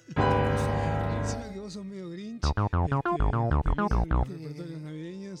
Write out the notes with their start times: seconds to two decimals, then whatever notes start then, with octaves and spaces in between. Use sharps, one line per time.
0.16 G#1 D2 G4 B4 B5
2.43 D2
2.57 G#2
2.73 F2
2.91 C#3
3.05 F4
3.19 G#1
3.33 A#2
3.51 D2
3.66 F1
3.78 G#3
3.91 A#1
4.11 B1